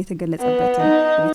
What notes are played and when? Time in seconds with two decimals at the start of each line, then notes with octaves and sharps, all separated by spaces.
0.39 B3
0.80 D#4